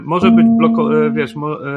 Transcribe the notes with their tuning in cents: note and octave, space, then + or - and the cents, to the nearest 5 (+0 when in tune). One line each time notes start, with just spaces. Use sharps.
A#3 -35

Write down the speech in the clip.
może być bloko, e, wiesz, mo,